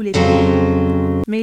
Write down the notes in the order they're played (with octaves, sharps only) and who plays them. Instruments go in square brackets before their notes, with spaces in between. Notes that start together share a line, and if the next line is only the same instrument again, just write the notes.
[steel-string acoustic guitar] F2 C#3 F#3 C4